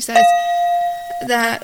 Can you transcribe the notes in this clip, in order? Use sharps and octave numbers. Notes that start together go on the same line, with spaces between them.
F5